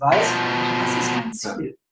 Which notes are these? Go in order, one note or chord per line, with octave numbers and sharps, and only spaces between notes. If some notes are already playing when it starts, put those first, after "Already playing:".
B2 F3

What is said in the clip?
weiß, ach, das ist mein Ziel.